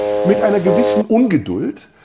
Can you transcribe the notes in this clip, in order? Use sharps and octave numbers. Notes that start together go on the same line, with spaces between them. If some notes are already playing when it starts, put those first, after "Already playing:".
Already playing: G#2
G#2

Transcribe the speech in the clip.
mit einer gewissen Ungeduld,